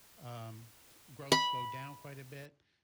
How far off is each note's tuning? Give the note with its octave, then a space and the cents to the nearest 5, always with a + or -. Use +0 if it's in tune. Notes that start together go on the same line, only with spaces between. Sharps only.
B5 -10